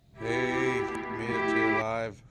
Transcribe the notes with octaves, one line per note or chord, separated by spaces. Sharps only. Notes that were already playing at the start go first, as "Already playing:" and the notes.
B2 A3 E4 G4
E4 G4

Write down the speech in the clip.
Hey, made it to your live.